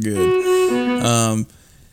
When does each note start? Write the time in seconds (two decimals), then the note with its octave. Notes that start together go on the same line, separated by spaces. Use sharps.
0.16 F#4
0.43 F#4
0.72 B3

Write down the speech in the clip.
good. Um,